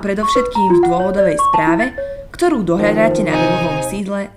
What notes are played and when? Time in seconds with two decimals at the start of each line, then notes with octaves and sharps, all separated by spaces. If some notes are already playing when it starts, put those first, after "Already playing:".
0.23 C#6
0.35 B4
0.55 A#5
0.70 F4
0.83 F#5
1.00 C#5
1.18 D5
1.39 C#6
1.54 A5
1.67 E4
1.80 A6
1.98 C#5
2.79 D#3 F3 C5
3.30 C3 D#4 G#5